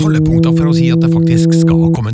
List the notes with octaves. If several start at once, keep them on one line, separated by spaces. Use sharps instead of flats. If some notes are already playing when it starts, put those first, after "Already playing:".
Already playing: D#3
E3